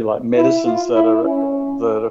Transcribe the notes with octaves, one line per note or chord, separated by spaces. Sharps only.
E4
F4
E4
C#4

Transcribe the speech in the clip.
know, like medicines that are that are